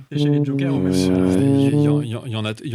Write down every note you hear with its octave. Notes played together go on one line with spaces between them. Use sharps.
D3
C#3
F#2
C#3
D3